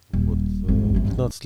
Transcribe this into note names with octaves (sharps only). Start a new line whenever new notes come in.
D#1
G#1 C3
G1 E3
D4